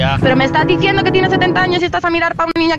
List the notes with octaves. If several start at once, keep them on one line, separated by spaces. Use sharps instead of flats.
C#3 E3
C#3 E3
B2 D3
F#3
C#3 E3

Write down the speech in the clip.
Pero me estás diciendo que tienes 70 años y estás a mirar para una niña